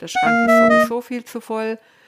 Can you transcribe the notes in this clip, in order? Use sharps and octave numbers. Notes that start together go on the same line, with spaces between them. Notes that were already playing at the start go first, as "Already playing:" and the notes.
F#5
A#3 F5
E5
D#5